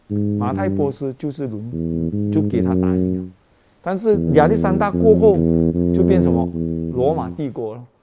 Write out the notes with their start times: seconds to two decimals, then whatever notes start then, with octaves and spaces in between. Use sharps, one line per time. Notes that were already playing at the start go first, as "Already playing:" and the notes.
0.10 G#2
0.51 G2
1.72 E2
2.12 G#2
2.52 F#2
4.13 E2
4.93 F2
5.34 E2
5.74 F2
6.54 E2
6.94 F2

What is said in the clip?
马太波斯就是轮，就给他打赢了。但是亚历山大过后就变什么？罗马帝国了。